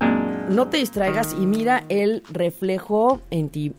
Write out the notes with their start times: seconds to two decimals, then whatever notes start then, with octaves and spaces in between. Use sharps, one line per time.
0.01 F#2 A#2 G#3 C4 D4
1.07 D#3